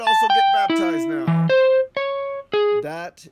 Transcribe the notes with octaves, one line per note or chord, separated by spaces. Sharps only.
A5
G5
E4
E3
C5
C#5
G#4